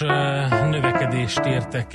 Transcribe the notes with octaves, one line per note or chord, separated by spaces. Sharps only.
E3 F#4
A2 F4
F4
F3 E4
D3 E4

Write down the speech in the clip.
ö, növekedést értek